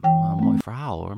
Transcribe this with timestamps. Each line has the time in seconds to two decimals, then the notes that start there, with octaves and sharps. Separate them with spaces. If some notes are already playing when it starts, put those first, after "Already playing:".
0.03 E3 G5
0.39 A3 C4